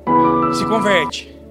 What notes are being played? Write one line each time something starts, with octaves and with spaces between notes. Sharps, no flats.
C#3 E3 B3 B5
D6
E6
D6
D6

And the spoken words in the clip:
se converte,